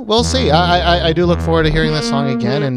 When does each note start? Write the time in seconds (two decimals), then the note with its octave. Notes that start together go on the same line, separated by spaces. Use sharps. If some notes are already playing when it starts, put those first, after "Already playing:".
0.18 E2
0.72 C#2
1.24 E2
1.61 D#1
1.83 A#3
2.44 G#3